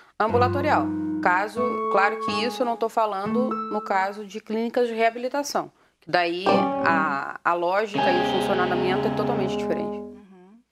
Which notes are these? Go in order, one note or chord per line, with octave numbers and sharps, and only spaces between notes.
G2 F3 F4
D#4
A3 C#6
G#3 G#4
A3
E6
G3 C#4 G4 D5
E2 C#3 G#3 C#4 G4 G#5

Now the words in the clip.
ambulatorial. Caso, claro que isso eu não estou falando no caso de clínicas de reabilitação. Daí a, a lógica e o funcionamento é totalmente diferente. Uhum.